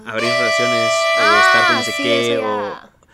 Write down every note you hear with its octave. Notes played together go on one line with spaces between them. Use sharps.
D5 E5